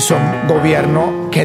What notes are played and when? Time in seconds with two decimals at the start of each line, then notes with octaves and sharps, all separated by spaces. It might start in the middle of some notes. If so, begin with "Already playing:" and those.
Already playing: G#4
0.10 B2
0.32 B2
0.55 E2
0.78 F3
1.00 F3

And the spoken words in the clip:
son gobierno que